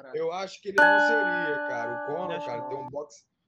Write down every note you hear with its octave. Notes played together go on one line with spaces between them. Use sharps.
D4 G#5 F#6